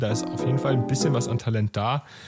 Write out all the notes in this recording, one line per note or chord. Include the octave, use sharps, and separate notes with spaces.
F3 C4 D#4
F3 B3 D#4 G#4
B2 G#3 D4 G4
G3 B3 F4 G#4